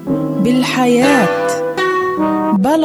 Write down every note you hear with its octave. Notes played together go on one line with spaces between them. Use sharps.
D#3 C4 C#4
G2 D4 B4
F#4
G3 D#4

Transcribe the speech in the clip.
بالحياة بل